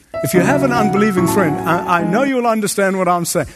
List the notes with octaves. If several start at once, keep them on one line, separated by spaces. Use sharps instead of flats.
E5
D#2 C#3 F#3 D#5
E5
F#5
E6
A1 A2 F#3 C#6
A5
G#5
F#5
G#5
A5
G#5
D#3 G#3